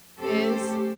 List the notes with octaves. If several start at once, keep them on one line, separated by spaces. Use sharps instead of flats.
A3 C#4 G4 A4 C5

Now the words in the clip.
is